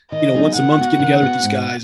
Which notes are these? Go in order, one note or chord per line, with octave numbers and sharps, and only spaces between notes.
D#3 D#5
F#3 B3 D#4 G#4
D#3 F#5
B3 F#4
D#3
B3 F#4
G#2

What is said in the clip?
you know, once a month getting together with these guys.